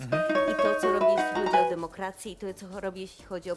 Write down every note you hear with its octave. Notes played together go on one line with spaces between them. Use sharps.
D#4 D#5
D#4
C#5
D#4
C#5
D#4
F#4 C#5
B4 E5
D#4 F#5
F#4 A#5
A#5
B4 G#5